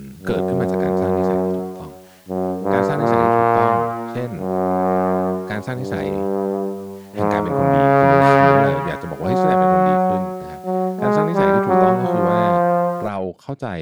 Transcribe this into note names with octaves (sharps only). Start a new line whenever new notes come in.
F#2
F#2
G2
A#2
F#2
G2
G#2
C#3
F#3
F#3
G#3
G3
F#3
F3